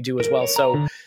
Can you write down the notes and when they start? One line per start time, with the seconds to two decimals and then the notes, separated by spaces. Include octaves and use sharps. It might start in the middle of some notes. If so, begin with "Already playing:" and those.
0.20 A#4
0.41 C#5
0.56 A#5
0.74 D3